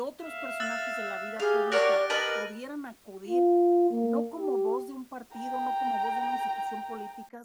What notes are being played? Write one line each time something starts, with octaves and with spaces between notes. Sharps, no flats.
E5 F5
E6 F#6 A6
G4 G#4 F5
F#4 A#4 C#5 D5 F#6 A#6 D7
A#4 B4 D#5 A5 D#7 F#7
F4
A#3
G4
G5 A#5